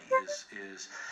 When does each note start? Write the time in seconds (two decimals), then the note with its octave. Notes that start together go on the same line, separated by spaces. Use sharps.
0.10 C5
0.27 D5